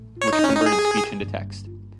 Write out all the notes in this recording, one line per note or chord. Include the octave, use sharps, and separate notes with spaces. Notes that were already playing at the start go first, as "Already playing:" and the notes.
C#5
D#4
C#4
D#4
G#4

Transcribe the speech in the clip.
which converted speech into text.